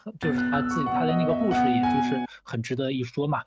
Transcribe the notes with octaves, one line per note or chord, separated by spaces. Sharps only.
B2 A6
F#6
E6
C#6
B2 F#5
D#5
E5
B2 F#5
G#5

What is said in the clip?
就是他自己他的那个故事，也就是很值得一说嘛。